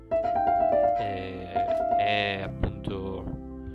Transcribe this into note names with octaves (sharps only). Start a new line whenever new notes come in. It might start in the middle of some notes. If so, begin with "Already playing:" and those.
E5
F5
G5
F5
E5
D5
F5
F5
E5
F5
F5